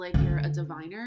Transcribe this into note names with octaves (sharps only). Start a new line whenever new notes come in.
D3 C#4